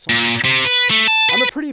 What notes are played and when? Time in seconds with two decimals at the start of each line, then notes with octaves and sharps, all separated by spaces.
0.09 A#2
0.45 C3
0.65 B4
0.90 A3
1.08 A5
1.29 B4